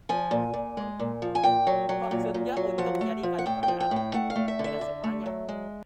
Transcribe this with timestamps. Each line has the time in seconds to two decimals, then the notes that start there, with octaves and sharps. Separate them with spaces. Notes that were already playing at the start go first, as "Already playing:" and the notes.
0.09 F3 G#5
0.31 A#2
0.53 A#2
0.77 G#3
0.99 A#2
1.22 F3
1.35 G#5
1.43 A#2 G5
1.67 F#3
1.89 F#3
2.11 A#2
2.34 A#2
2.57 F#3
2.78 F3 F#5
3.01 A3
3.23 F3
3.38 F#5
3.46 A2 G5
3.63 G5
3.68 F3
3.80 G5
3.91 A2
3.96 G5
4.14 A3 F#5
4.30 F5
4.36 A3
4.48 E5
4.59 D3
4.64 E5
4.81 D3
5.04 A3
5.26 F#3
5.49 G#3